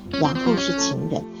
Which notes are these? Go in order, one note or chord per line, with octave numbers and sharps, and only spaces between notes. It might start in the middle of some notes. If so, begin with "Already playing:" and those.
C#4
C4
C4
F3
C#4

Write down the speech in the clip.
然后是情人，